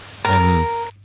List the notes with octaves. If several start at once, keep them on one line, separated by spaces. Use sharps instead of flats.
A#4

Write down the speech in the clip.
ähm,